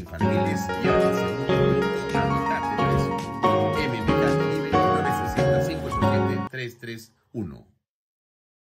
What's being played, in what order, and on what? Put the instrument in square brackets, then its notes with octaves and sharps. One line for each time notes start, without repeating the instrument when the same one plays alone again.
[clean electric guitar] G#2 F#3 C#4 [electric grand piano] A#5
[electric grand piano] G#5
G#5
A#4
[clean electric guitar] F#3 C#4 F#4 D#5 [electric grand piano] G#4
[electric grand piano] A#4
[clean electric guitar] C#2 C#3 F#3 [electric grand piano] G#4
[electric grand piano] A#4
[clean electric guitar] C#2 C#3 A#3 [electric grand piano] A#5
[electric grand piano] C#6
A#5
G#5
[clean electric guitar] C#2 C#3 F#3 A#3 [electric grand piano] C#6
[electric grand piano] A#5
[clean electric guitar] G#2 D#3 A#3 F#4 C#5 [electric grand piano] A#5
[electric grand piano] A#4
[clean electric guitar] D#2 D#3 F#3 C#4 [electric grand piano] G#4
[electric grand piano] A#4
[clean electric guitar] F#2 D#3 A#3 F#4 C#5 [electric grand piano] F#5
[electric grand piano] G#5
[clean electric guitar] D#2 C#3 A#3 F#4 C#5
[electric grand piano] C#6
[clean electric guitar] G#2 F#3 C#4 F#4 [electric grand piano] A#5